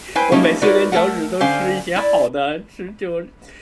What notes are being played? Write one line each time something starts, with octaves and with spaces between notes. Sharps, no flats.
E4 B4 C5 G5 G#5
A3 A#3 C#4 D#4 E4 G4
D#4 F#4 A#4 B4 C#5 D5
A3 D#4 A4 A#4 F#5
D3 C#4 G4 C5 F5 G5
E4 D5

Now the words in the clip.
我每次跟脚趾都吃一些好的，吃就